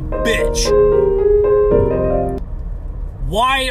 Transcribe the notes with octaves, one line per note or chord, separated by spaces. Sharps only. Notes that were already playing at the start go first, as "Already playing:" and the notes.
Already playing: D#2
C5 D#5
A#4 D5
G#4 C5
G4 A#4
G#4
G#4 C5
F2 C3 G3 C4 A#4 D5
C5 D#5
D#5
D5 F5